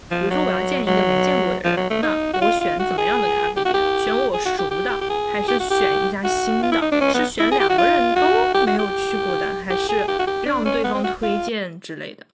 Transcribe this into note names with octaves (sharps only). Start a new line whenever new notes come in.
F3
F#3
F#3
F3
F#3
A3
D#4
F#4
F4
F4
F#4
G#4
G4
F#4
G4
G#4
F#4
G4
G4
G4
G4
G#4
G4
F#4
G4
F#4
F4
E4
D#4
D4
C#4
B3
E4
G#4
G4
F#4
F4
F#4
G4
F#4
G4
G4
G#4
G4
F#4
G4
D4
C#4
B3
C4
F#4
F4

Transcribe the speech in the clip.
比如说，我要见一个没见过的人，那我选怎么样的咖啡店？选我熟的，还是选一家新的？是选两个人都没有去过的，还是让对方推荐之类的？